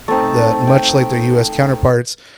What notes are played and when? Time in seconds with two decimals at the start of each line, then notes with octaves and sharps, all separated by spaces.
0.08 A3 C4 D#4 A5
0.67 G5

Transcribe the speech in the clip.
that much like their U.S. counterparts,